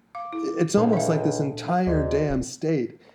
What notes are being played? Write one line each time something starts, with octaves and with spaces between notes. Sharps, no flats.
F5 D6
E4
C#2 A#2 D4 A4 A5
E5 F5
D#2 G#2 F#4 D5
D#1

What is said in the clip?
it's almost like this entire damn state